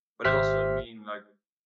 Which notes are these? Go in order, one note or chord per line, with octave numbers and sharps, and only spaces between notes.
G#1 G4 C5 E5 F6 B6